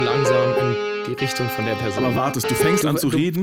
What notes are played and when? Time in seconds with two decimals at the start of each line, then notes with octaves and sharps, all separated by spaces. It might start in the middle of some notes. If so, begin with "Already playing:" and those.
Already playing: G#3 G#4
0.10 A4
0.25 C5
0.56 G#4
1.19 C4
2.44 G#3 A4
2.60 G#4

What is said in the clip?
langsam in die Richtung von der Person. Aber wartest, du fängst Du- an zu du, reden.